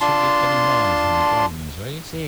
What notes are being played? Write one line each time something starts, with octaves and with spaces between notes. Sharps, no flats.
D4 F4 A5 C6